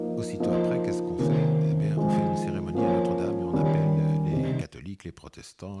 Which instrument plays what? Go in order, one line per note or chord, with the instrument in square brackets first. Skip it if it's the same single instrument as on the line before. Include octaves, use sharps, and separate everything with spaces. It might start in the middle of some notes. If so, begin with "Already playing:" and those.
Already playing: [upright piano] F3 A#3 D#4
F3 A#3 D#4
C3 D#3 A#3 C#4
F3 G#3 C4 D#4
F3 A#3 C#4
D#3 G3 C#4
C3 G3 C4 D#4